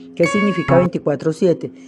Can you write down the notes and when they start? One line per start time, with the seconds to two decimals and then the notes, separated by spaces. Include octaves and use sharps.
0.23 C#5 C#7
0.69 C#3 C4